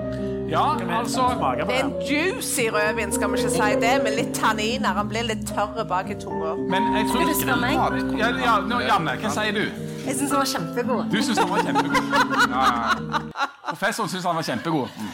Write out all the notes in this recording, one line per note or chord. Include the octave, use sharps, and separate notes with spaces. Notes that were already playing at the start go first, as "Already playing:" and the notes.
Already playing: C2 B2 D#5
G3
B2
A#3
C#3
F5
E2 E5
D#5
B3 D5
F3
C#5
C#3
B3
D3
A#4
D#2
C4 A#4
B4
D#3
B4
C3
C5
B3 C#5
D3
D2
C#2
B2
C#2
C4 D#5
D#3
F5
G2
G3 A5
C3
A#5
C2
C2 B5
B2
F6
C2
C4 F#6
F3
F6
C3
G2 F6
D#3
G2
A3
D#3
C3
C4 E6
E3
A2
D4
F3
C#3
A3 F6
F6
C3
F6
D2
F6
A#3 F#6
D#3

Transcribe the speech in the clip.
altså vi, altså Det er en juicy rødvin, skal vi ikke si det, med litt tanniner. Han blir litt tørr bak i tunga. Men jeg tror Skal du spørre meg? Grillmat. ja, ja, nå, Janne, hva sier du? Jeg syns den var kjempegod. Du syns han var kjempegod. Professoren syns han var kjempegod.